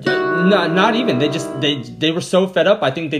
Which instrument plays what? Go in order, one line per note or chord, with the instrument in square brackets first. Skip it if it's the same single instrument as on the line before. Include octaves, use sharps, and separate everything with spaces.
[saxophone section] D#3 G3 E4 [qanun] F#4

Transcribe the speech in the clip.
Uh, not, not even they just they they were so fed up i think they